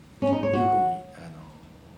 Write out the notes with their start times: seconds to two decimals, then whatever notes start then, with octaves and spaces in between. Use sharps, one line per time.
0.22 C#4
0.32 D#4
0.43 C#5
0.53 F#4